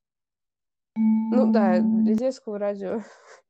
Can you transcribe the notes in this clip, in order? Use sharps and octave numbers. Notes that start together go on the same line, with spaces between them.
A3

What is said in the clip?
Ну да, для детского радио.